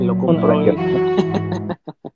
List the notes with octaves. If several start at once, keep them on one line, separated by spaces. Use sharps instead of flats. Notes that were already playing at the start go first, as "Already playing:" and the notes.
Already playing: A#2 F#3
A#2 F#3 E4
F#2 E3 F#4
G#2 E3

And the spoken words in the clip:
lo compró él.